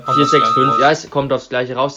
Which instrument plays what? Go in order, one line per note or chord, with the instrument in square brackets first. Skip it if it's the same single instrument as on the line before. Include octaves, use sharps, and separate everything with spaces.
[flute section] D#6 E6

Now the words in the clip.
465, ja, es kommt aufs gleiche raus.